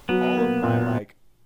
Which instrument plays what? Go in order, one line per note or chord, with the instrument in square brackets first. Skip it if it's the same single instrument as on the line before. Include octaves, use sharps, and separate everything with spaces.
[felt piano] F#3 [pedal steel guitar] B3
[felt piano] A#3
A#2